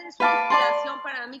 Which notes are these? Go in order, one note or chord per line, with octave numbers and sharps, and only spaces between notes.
B4 F5 A5 D6
D5 A5 C6